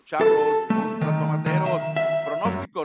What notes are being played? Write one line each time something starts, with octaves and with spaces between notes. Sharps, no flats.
A4
A3
D#3
D#3
E5
E5
F#2